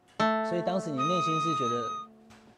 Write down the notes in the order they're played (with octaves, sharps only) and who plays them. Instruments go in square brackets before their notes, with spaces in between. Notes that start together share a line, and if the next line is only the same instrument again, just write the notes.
[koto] A3
[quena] D#6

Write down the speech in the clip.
所以当时你内心是觉得。